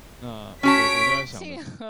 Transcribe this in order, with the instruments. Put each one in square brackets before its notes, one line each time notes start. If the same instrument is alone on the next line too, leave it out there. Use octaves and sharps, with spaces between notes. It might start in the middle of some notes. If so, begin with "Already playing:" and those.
[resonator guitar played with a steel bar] C#4 F#4 A5 [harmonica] C#5 [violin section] B6 D7